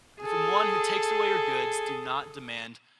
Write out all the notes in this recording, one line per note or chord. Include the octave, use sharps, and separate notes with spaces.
G#4 A4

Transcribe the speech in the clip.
And from one who takes away your goods, do not demand